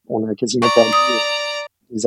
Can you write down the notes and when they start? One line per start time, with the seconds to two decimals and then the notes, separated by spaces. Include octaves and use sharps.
0.62 D5 A#5 C#6
0.93 D#6